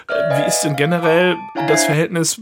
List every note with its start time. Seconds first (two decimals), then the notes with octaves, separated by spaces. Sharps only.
0.09 C#5 D5 E5 F6
0.30 B4 D#5 F5 G#5
0.74 F5
1.03 A5 D6 D7
1.55 D4 E4 C#5 F5 G#5 A#5
1.68 D4 C5 E5 G#6 C7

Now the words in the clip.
Wie ist denn generell das Verhältnis?